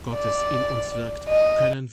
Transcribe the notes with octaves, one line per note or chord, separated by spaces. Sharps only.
D5
D#5